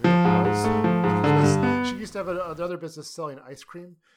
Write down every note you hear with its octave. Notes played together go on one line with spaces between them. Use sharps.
F3
G#2
G#2
A3
F3
G#2
D3
G2
B3